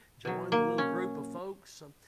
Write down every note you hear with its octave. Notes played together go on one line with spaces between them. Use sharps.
B2 F#3
A#3
C#4